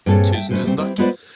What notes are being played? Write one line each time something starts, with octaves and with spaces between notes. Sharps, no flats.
G2 A#2 C4 G#4 A4 C#5
E5 G5
G3 A3 C#4 B4 C5
G3 A3 C4
G3 C4 E4
G#3 B3 F4 B4 C5 D5